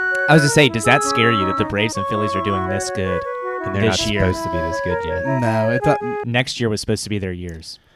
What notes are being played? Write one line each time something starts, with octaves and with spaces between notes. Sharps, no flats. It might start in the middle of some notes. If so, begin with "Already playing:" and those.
Already playing: F#4 F#6
C#5
E4
A#4
E4
G#4 E6
C#4
C#4
D#4
D#4
D#4
C#5 C#6
E4
E4
F#4
C#5
C#5
B4 C#6
B4
F#4
E4
E4
E4
E4 B5
E4
C#5
C#5
A#4
C#5
E4 A#5
E4
C#5
G#4 G#5
G#4